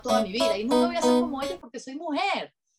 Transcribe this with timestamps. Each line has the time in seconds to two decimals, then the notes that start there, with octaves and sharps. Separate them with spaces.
0.09 A3 C#4
0.40 C#4 E4
0.71 B3 D#4
1.02 B3 D#4
1.42 C#4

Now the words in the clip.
toda mi vida y nunca voy a ser como ellos porque soy mujer